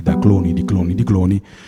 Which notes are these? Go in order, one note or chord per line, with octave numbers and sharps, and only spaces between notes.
F#3 G3 B3